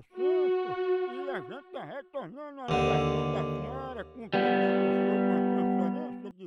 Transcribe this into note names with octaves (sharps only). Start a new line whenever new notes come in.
F#4
D#2 D3
G3 B3